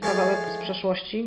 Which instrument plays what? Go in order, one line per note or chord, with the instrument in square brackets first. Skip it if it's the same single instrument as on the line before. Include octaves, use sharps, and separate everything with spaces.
[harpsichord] F3 G#3 A3 F4 C#5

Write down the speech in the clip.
kawałek z przeszłości,